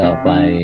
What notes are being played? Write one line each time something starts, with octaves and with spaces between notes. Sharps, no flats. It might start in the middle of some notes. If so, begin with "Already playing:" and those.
C3
D3